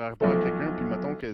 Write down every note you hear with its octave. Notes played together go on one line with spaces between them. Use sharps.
B1 F3 A3 A4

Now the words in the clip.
rapport à quelqu'un, puis mettons que